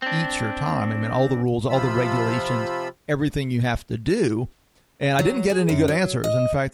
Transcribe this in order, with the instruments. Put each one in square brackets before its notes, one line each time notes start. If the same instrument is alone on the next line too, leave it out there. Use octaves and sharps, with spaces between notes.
[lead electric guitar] C4 D4
[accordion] C3 F3 F4 B5 E6
[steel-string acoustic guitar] F#3
G#4
F#2
F#3
D#5